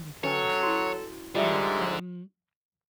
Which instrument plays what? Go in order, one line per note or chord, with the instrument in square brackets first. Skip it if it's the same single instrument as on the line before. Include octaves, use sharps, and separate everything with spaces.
[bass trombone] F#3 [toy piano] C#4 B4 G#5 [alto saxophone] A4 [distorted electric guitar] C#5
[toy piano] E4 F#4
[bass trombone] G#2 [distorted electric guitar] D3 [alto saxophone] G3 [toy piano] F4 D#5 E5